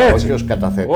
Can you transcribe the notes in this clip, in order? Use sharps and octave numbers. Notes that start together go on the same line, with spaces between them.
E2 A#2
G3